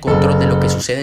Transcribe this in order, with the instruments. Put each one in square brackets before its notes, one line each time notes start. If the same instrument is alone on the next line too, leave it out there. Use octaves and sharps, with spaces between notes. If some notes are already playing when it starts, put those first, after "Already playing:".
[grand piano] F#1 A4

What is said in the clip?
control de lo que sucede